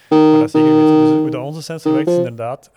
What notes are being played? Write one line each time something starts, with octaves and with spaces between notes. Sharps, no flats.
D#3
D#3
D#3
F3